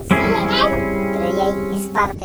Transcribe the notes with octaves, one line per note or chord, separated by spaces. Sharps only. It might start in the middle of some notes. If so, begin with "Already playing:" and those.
G3 C4 C#4 E4 G#4